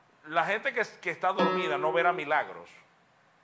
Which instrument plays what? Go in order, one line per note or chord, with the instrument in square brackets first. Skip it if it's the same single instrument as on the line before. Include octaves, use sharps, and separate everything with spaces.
[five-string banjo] F#3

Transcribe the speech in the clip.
la gente que, que está dormida no verá milagros.